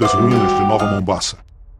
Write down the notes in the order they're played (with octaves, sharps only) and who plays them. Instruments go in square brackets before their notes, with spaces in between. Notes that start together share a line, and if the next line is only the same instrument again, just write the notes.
[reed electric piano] B4 E5 F#5 [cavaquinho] C5 D6
[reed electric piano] G3 F#4
[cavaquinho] G4 F#5
[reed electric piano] D#5 D#6 [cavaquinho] F5